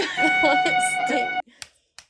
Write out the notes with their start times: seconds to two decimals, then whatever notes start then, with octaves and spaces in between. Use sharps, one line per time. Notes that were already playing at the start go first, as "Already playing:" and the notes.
0.18 F#5
0.99 F#5